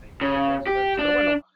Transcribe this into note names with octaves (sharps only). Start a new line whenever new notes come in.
C#3
G4
D4